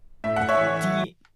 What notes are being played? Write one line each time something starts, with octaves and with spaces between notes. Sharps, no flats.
A2 E5
F#5
C#5 E5
E3